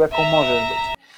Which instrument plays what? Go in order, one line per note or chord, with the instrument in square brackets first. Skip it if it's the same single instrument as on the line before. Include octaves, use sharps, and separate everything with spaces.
[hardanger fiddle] E5 A#5